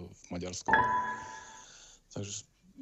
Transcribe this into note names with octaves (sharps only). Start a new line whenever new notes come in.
A5
G#6
B5